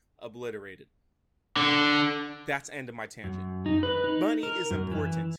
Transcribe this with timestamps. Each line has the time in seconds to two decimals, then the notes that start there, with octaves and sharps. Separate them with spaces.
1.57 D3
3.24 F#2
3.66 D#4
3.83 B4
4.04 D#4
4.43 A#4
4.71 F#2
4.91 E3